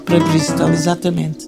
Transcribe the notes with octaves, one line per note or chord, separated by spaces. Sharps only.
G2 D#3 D#4
E4
D#4
D4
F2 C3 E3 C#4
D4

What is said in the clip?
Para Bristol, exatamente.